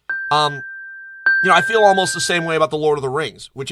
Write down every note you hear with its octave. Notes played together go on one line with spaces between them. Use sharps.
G6
G6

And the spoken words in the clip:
Um, you know, I feel almost the same way about the Lord of the Rings, which,